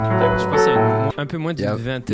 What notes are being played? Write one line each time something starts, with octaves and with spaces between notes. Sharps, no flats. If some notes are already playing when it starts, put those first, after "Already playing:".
Already playing: A2
F#3
B4
F#3
F#3 A4
A2